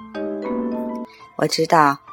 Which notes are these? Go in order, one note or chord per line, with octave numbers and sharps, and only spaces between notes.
G#3 D#4 G4 C#5 D#5
A#3 B3 C#4 F#4 B4
D#5 A5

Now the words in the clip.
我知道